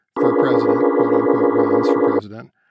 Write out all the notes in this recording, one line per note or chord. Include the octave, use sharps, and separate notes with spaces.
C#4 D4 F4 G#4 A#4 B4